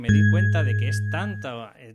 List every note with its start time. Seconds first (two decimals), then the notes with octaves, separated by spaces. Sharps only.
0.08 G#2 G#6